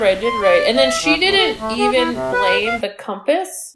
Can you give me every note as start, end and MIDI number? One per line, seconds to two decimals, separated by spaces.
0.24 0.40 84
0.41 0.66 74
0.76 0.99 76
1.02 1.15 52
1.23 1.36 39
1.38 1.51 69
1.60 1.74 57
1.79 1.90 68
1.96 2.10 64
2.12 2.31 48
2.33 2.58 71
2.65 2.75 77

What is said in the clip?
right, did it right. And then she didn't even blame the compass.